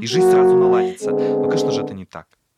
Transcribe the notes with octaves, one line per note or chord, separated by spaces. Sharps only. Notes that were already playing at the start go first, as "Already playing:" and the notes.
F#3 A#3 F#4
D3 G#3 B3 C4 G#4